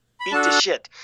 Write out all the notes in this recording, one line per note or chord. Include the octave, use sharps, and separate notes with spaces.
B5
D4 F#4 A4 A5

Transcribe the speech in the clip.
beat to shit.